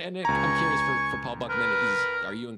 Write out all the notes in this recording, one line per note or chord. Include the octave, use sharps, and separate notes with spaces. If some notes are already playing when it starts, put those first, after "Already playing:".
C#2 G#5 A#5 C#6
A#4 B4